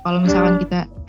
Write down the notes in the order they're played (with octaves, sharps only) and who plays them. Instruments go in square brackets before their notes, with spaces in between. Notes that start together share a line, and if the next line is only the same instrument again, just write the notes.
[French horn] G3 [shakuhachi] D4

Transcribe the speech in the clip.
Kalau misalkan kita